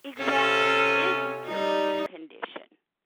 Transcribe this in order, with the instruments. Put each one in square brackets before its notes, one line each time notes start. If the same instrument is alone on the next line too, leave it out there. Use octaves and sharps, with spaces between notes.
[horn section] C3 C#4 [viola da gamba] F4 A4
[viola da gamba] G3 D#4